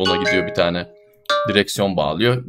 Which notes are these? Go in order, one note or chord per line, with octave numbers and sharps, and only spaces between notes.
G#4 G#5 C#6 F#6 F#7
D#5 G6 G#6 C7 C#7
D5 D6 F6 G6